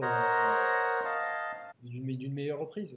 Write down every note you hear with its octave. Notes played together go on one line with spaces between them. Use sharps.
A#4 C5 C#5 D#5 F#5 A#5
D#5 F5 A5